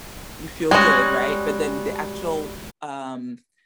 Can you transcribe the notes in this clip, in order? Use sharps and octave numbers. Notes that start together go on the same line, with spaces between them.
G3 G#3 C#4 F#4